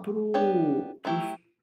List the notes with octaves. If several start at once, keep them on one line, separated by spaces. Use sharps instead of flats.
B3 D4 G4 C#5
F#3 A3 E4 G4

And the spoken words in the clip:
pro, pro